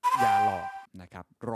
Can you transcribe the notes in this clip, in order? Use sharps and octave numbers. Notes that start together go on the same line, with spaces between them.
B5
C6
G5